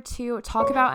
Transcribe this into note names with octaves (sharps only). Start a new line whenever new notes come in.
C#5 C#6